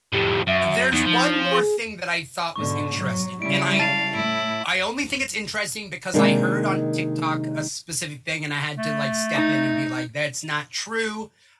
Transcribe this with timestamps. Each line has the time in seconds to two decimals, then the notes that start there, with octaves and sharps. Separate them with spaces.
0.13 F2 A2 G4
0.47 F#2 E5
0.92 E2 D#4
1.06 F3
1.51 G#4
2.56 G#2 B2 D3 C#6
3.00 F#3
3.42 C#3 G3 E4 D7
3.79 F5 A5 A6
4.15 A2 E4 D7
6.14 C3 D#3 G#3 A#3 D4 D#4
8.78 A3
9.33 D#4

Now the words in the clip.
there's one more thing that I thought was interesting, and I I only think it's interesting because I heard on TikTok a specific thing, and I had to like step in and be like, "That's not true,"